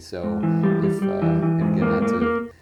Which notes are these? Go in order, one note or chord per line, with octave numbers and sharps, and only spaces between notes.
G#2
E3
G3
G3
G3
E3
E3
G#2
A#3
A#3
A#3